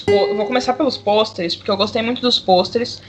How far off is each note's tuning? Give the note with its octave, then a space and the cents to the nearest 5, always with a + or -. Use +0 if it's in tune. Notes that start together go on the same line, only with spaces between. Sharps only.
G#4 -45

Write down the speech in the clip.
Vou começar pelos pôsteres, porque eu gostei muito dos pôsteres.